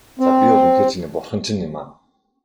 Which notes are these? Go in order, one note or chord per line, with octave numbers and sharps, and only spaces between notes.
C4